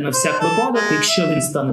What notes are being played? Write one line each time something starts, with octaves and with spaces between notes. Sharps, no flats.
C5
A4
G#3
E5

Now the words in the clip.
на всяк випадок. Якщо він стане